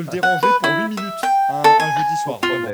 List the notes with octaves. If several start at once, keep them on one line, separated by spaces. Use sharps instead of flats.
F#5
B4
E4
E5
G5
A4
G#5
F4